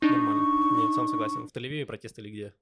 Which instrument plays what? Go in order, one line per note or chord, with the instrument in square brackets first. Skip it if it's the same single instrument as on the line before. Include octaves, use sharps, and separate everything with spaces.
[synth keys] D4 D#4 [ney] C#6